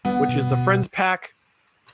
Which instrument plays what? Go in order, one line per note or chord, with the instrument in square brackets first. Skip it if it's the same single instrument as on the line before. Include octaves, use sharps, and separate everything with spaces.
[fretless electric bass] G3 [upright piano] B3
[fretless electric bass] B2
B2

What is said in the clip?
which is the Friends pack.